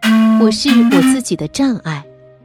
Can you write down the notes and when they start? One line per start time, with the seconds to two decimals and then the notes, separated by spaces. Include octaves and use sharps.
0.03 A3
0.68 A#3
0.91 C#4
1.01 C4